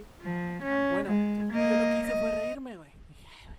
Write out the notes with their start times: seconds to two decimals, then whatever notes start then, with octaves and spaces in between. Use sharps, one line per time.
0.22 F3
0.63 C#4
1.06 G#3
1.53 A#3 D#5
2.07 D#5